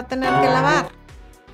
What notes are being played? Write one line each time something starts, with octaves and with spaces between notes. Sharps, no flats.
C3 F#4 C#5 F#5
C#3
D#3
D#3
F3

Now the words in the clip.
a tener que lavar.